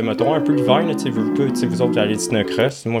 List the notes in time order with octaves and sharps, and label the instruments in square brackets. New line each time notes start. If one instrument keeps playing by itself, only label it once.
[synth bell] C4
E4 A4 C#5
D4
F#4 B4
G#3
C#4 E4
F3
A3 D4 F#4
G3
B3 D4 F4
F3
A#3 D#4 F#4
C4
F4 A4
C#4
F#4 A4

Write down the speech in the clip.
moto. Un peu l'hiver, tu sais, vous, tu sais, vous autres, vous allez du snowcross, moi,